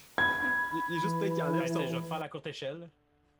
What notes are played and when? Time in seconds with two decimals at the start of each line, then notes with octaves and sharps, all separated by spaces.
0.18 B5 G#6
0.97 E3